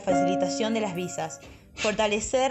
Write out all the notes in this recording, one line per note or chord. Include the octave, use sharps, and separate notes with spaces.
C#4 F5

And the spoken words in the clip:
facilitación de las visas, fortalecer